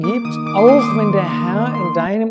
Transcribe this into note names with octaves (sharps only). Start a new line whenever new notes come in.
A#3 D6
D#3 D#6
D#3 D6
C6
A#3 D#6
D6
D#3 D6
D#3
A#3
D#3
A#3 C6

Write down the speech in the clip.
gibt, auch wenn der Herr in deinem